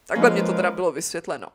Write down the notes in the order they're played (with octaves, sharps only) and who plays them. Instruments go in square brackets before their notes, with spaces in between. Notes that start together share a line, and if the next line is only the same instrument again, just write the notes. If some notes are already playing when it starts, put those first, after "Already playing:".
[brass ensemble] F3 [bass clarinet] G#3 [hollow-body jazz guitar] A#3 C#4 [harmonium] A#4 B4 F5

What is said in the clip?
Takhle mě to teda bylo vysvětleno.